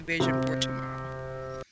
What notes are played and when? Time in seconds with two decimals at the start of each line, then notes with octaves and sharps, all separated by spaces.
0.20 C3